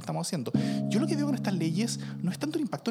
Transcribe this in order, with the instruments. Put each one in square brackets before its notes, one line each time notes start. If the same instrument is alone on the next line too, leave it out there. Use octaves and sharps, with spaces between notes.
[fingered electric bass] C#3 G#3 A#3